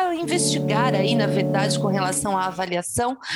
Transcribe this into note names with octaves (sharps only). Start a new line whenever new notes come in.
D3 F#3 A3 A#3 C#4